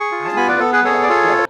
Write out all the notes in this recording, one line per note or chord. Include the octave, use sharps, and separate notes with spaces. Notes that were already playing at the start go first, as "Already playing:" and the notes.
Already playing: G#4 C#6
F4
A5
B3 G#5 B5
B4 D5
B3 A4
G#4 B4
G#4 A4 C#5
D5
F4 A4 C#5